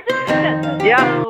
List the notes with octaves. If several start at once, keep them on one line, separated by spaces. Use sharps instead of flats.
C5
F2 D#3 C4 D#4
F5
G4
C3 D#3 C4 F4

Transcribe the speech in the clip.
just think that's just Yeah, so